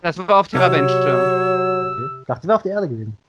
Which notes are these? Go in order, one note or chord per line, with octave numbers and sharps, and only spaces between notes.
C3 F#3 C#5 E6